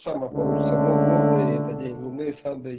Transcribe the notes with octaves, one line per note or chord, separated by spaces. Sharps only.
C#2 D3 A3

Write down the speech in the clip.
самое получится. Мунday это день луны, Сандей